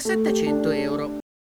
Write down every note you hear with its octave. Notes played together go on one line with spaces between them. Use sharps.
A3
G4
D4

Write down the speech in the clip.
700 euro.